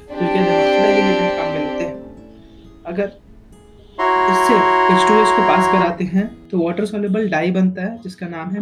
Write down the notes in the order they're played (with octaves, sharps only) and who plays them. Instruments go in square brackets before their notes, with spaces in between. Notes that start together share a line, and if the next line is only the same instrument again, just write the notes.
[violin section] C4 D4 G4 D5
[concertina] E4 F#4 C#5 A#5 C6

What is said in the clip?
तो क्या ऑक्सीडाइजिंग एजेंट काम में लेते हैं। अगर इससे H2S को पास कराते हैं तो वाटर सोल्यूबल डाई बनता है, जिसका नाम है